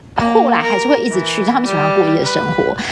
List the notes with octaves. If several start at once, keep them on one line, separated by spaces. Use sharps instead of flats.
A#3
A#4
E3
G3
B4